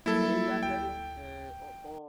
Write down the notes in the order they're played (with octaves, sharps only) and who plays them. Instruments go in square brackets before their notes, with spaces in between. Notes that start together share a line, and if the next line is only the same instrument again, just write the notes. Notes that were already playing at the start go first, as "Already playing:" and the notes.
[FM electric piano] F#3 G3 A#3 [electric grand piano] E4 A4
[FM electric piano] D2 [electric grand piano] G5